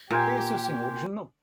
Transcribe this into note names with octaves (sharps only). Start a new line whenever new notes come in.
A#2 G4 A#4 C5 G#5